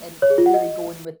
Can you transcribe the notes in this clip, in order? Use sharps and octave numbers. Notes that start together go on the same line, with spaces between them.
C#5
G#4
F4
F#5
D#5